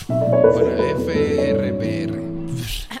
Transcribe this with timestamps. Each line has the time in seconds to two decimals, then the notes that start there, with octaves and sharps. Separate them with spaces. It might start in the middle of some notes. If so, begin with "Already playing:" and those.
0.09 B1 E5
0.21 D5
0.27 B1
0.33 C#5
0.44 E2 B4
0.61 F#3 B4
0.79 F#3 B4
0.97 E2
1.14 G1 A4
1.25 A4
1.32 F#3
1.38 C#5
1.50 G2
1.66 F#3
1.84 E3
2.02 A2